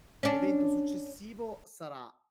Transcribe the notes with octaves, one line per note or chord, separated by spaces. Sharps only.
C#4 D4